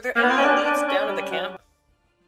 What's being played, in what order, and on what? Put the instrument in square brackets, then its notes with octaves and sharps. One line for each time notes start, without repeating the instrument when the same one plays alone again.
[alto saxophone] A#3
B3
C4
C#4
D4
D4
C#4
G3
F#3